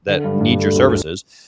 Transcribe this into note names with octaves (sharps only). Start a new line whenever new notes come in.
D3
G2
G2
A3
D2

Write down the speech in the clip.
that need your services,